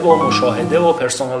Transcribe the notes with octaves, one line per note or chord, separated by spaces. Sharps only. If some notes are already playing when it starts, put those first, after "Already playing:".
Already playing: F3
G#2 B5
C#6
G#2
D6
G#2
F3